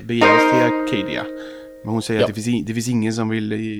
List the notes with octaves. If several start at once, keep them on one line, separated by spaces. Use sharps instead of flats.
D#4 A#4 C5